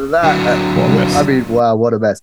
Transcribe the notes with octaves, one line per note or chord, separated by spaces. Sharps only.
D3 F#3